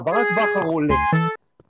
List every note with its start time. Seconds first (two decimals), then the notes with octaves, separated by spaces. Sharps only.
0.13 G#4
0.89 D2 G#5 C6
1.12 E3 A4